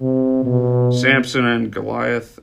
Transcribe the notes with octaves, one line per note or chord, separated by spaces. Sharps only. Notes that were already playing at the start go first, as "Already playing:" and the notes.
Already playing: C3
B2